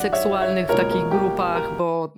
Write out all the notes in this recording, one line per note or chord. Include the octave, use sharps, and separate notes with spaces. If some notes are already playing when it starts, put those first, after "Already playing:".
Already playing: F#2 D3 D5 F#5
C#5 E5
C#5 E5
C#2 B2 A#3 A#4 C#5
A#4
G4
A#4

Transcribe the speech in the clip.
seksualnych w takich grupach, bo